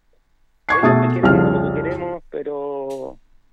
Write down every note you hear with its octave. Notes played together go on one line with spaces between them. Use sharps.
C#6 G#6 C7
B2 A3 G#4 D#6 A6
C2 F2 C#3 F3 F6